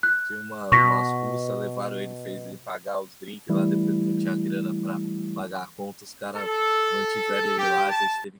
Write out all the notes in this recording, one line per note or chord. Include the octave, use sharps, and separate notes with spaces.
F#6
B2 C#6 A#6 B6
E3 G3 A3 E4
A4
G4
A5